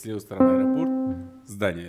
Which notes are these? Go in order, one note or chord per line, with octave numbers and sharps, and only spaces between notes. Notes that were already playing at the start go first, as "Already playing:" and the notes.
C4